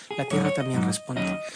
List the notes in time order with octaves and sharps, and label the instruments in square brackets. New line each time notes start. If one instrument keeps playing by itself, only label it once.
[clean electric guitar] G#4
G#2 F#3 D#4 C#5
C#5
D#5
G#2 F#3 D#4
D#2 D#3 F#3 C#4 D#5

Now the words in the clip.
la Tierra también responde.